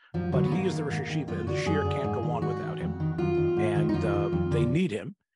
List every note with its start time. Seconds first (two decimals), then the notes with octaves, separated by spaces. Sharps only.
0.14 F#2 F3
0.32 D3 F#3
0.45 B3
0.52 G#2 A#3
0.71 D#3
0.90 G#2
1.10 D#3
1.28 F#2 F4
1.47 D3 F#4
1.66 F#2 G#4
1.85 D3
2.04 G#2
2.23 D#3
2.42 G#2 F#4
2.61 D#3
2.80 F2
3.00 D#3
3.18 F#2 F4
3.37 D#3
3.57 G#2
3.75 D#3
3.89 D#4
3.94 F#2 F4
4.14 D#3
4.32 F2
4.51 D3